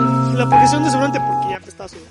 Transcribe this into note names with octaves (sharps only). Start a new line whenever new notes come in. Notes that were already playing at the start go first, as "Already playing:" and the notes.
Already playing: C3 A#3 E6
G#5